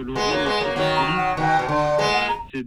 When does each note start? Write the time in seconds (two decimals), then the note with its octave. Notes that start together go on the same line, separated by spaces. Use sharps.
0.15 G#3 B3
0.30 F#3 A#3
0.46 G#3 B3
0.61 F#3 A#3
0.76 D#3 F#3
0.96 A#5
1.17 F#5
1.37 B2 D#3
1.59 B2
1.68 D3
1.98 G#3 B3
2.14 F#5
2.29 A#5